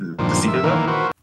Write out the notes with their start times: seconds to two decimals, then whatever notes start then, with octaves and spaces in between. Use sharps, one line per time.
0.19 G2 A#2 D#3 F3
0.48 E5
0.64 D#3 E3 A#3
0.87 F#4 B4 C5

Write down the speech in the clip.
de cidadão.